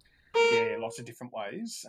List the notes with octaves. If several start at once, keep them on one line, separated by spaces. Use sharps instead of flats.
A#4